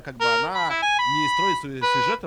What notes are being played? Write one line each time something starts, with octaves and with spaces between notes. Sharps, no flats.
A#4
B5
E4
G#5
B5
B4